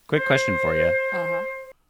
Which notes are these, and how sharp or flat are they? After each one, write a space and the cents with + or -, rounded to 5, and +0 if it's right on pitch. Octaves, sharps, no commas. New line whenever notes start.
C5 +20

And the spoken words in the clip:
Quick question for you: Uh huh.